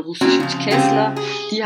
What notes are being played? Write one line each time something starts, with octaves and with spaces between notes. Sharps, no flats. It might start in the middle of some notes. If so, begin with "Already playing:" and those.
A#3 C4 C#4 F#4
C#3 F3
C#3 G#3 C4 F4 G4 G#4
G#4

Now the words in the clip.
Rusischitz-Kessler. Die